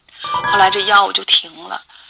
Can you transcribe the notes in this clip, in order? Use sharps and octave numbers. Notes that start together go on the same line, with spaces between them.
D6
B5
G#6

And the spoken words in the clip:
后来这药我就停了，